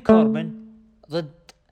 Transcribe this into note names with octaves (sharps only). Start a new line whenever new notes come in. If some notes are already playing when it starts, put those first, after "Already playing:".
A3